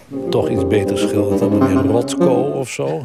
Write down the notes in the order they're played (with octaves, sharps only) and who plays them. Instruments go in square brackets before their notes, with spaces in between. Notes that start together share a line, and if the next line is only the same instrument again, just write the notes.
[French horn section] A#2 G3 C4 G4 C5 [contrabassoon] C#3
[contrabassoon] F3
D#3
C#3
G2
G2
G#2
G#2
[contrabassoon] G2 [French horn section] C#3 G#3 C#4
[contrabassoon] G2
G#2
C3
C3
F3
G#2